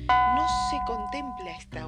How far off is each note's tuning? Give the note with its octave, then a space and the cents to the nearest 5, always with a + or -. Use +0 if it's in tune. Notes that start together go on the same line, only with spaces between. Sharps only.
F#5 +0 B5 +35